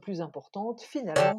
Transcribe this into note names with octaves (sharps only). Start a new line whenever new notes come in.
D3 G4 C#5 D5 A5